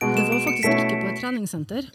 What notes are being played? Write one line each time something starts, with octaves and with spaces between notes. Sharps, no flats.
B2 G#3 B3 F#4 D7
E7
D7
C#7
B2 A3 C#4 E4 B6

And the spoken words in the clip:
Det var faktisk ikke på et treningssenter.